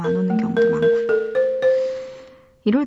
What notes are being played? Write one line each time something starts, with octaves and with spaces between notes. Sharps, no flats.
A#4
A3
A#4
A#4
A4
C5
C5